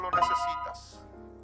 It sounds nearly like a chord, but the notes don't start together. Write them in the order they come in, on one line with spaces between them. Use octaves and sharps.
D#6 F5 B5